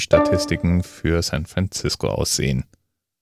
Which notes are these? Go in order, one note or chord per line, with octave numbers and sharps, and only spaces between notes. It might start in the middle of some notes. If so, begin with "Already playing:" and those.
D4 D5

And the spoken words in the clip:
Statistiken für San Francisco aussehen.